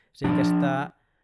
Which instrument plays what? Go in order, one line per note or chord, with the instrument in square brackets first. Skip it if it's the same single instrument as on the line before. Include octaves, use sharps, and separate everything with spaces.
[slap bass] F3 D4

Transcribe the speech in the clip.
Siinä kestää